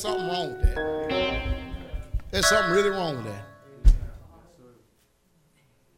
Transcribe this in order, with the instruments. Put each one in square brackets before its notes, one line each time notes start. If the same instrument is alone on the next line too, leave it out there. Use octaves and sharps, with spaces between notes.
[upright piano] F#4
[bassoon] D#3 [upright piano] G#6
[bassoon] F#3 [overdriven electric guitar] C4
[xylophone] D5 E5 C#6 E6 F#6 G#6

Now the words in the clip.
something wrong with that. There's something really wrong with that.